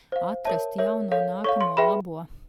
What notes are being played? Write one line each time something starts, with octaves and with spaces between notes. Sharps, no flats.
C5 F5
A#4 C#5 E5 A5
A#4 C#5 E5
A4 C#5 F5
A4 C#5 F5 C#6
C6
G#4 B4 E5 G5 B5